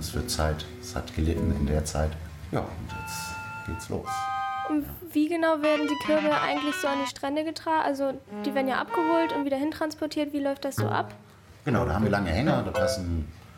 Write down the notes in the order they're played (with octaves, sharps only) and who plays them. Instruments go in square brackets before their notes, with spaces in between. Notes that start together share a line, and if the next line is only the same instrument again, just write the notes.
[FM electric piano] B3 F#4
B1 E3 G#3 D#4 B4
[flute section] A5 F6
G5 C6 D#6
[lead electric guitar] D4
A#4
B5
G#3
G3
D3
F#5
C4
F#4
B3
[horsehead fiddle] G#3
A#4
[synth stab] A2 G#3
E2 G#2 B2
C3
F#3 G3 D4 D#4
A2 C5 E5 F#6 C#7